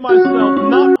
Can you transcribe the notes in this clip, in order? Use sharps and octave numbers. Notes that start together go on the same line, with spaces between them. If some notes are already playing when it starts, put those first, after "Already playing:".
F#4
C#4
C#4
C#4
F#4